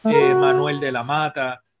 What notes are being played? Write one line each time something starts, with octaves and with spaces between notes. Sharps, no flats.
A3
A#4
F#4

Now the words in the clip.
Manuel de la Mata,